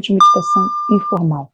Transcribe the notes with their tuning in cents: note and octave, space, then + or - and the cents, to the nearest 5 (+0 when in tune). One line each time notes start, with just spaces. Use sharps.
D6 +35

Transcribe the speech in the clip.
de meditação informal.